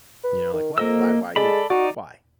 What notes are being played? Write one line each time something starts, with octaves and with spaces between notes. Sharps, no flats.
B4
D#3
F2 A#3 D#5 E6
G#3 A4 D5 B5
D#4 F#4 D5